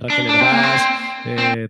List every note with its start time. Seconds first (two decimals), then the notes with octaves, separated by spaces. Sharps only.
0.10 D4
0.29 D4
0.40 C4
0.51 A#3
0.63 C4
1.38 C4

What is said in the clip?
Raquel Herbás, eh,